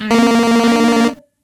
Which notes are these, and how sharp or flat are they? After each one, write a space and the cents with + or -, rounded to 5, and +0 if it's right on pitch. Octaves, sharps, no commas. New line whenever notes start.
A#3 -10